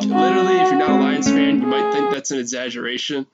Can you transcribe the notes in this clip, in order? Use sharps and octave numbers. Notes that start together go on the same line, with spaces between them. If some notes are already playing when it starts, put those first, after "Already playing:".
Already playing: G#3 C4
F#4
G#3 C4
A3 C#4
G#4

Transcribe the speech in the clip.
like literally, if you're not a Lions fan, you might think that's an exaggeration.